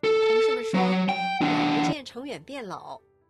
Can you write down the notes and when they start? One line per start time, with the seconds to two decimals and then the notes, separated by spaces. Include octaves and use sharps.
0.04 A4
0.74 F#3
1.09 G5
1.41 E3 D4